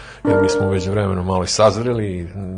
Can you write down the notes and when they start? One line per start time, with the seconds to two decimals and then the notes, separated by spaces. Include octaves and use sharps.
0.25 D4 A#4